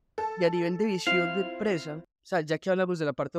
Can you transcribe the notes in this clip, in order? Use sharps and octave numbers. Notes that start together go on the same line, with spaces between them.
A4
C4 E4 F4 F5